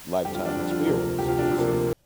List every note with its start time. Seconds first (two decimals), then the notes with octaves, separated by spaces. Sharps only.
0.25 F2 D3 G3 G4
0.35 F4
0.46 D4
0.55 F2 D3 G3 F4
0.71 F4
0.86 D2 C3 F3 A#4
1.17 D2 C3 F3 G4
1.28 F4
1.39 D4
1.49 D2 C3 F3
1.59 A#3
1.70 A#3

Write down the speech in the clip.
lifetime experience because